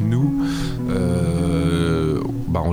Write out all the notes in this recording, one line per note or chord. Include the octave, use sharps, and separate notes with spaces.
E3
C#4
E3
B2
B3
B2
D#3
C#4
D#3
A#2
C#4
A#2
B2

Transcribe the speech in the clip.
nous, bah, on,